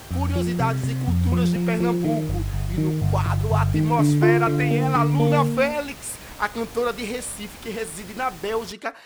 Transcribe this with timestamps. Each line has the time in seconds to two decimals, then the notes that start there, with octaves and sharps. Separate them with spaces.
0.11 F2
0.35 F3
0.60 C3
0.83 C3
1.08 F2
1.32 F3
1.56 F3
1.80 F3
2.04 D#3
2.29 G1
2.53 G1
2.78 D#3
3.01 G1
3.26 G1
3.50 G1
3.74 D#3
3.99 D3
4.22 F4
4.47 D3
4.71 A#3
4.95 D3
5.20 A#3